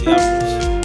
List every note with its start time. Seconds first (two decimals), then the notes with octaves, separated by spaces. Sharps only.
0.06 E4
0.11 F4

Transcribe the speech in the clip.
diablos.